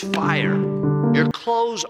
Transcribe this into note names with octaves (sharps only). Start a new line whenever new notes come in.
G3
D3
G3
G3
D3
A#3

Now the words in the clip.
fire. Your clothes